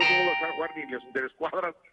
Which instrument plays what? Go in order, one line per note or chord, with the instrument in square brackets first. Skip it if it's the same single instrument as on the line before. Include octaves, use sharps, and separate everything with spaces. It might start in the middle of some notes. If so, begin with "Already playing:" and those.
[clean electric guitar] G5 A#5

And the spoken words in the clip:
eso no lo dejaba jugar ni de escuadras,